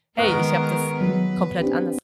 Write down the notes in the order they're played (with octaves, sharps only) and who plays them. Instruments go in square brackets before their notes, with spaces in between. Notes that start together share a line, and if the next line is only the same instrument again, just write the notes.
[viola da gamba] D#3 G#3 A#4 [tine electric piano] B3 [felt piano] C#6 F#6 A#6
[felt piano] F#3 [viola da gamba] B4
[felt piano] C4 D4 G4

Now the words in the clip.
hey, ich habe das komplett anders